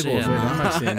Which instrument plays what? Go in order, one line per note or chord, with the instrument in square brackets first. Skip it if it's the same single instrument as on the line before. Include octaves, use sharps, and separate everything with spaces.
[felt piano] E2
[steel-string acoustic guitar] D3 E3 B4 [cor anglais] A4
[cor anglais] B3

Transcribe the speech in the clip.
Ja, Vejgaard fører i Danmark-serien.